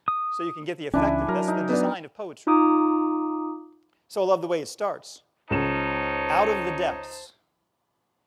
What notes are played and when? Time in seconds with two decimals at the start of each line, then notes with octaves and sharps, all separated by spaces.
0.08 D#6
0.94 C#2 E3 C#4 D4 E4 G#5
1.28 F#3 A#4
1.48 D#4
1.69 B3 D4
2.47 D#4 F4 A#5 D6 D#6
5.50 C#2 D#4 C5 C#5 A5 E7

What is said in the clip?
so you can get the effect of it. That's the design of poetry. So I love the way it starts out of the depths.